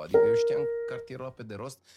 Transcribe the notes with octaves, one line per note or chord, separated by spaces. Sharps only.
A#4